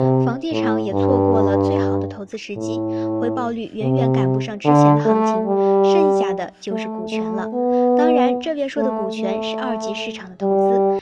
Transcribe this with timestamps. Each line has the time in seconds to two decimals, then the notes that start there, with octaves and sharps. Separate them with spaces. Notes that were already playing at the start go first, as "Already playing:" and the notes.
Already playing: C3
0.52 A2
0.93 G2
2.57 A2
3.82 C3
4.65 D3
5.05 A3
5.47 G3
6.71 A3
7.12 A3
7.53 B3
8.77 A3
9.19 A3
10.42 G3